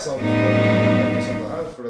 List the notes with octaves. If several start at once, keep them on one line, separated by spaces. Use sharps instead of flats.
F#2 A2 G3 B3 D#4